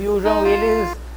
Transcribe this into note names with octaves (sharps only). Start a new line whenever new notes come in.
D#4
F4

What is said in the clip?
E o João Willis